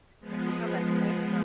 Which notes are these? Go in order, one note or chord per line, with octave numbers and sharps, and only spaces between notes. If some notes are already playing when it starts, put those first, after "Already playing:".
F3 G#3 B3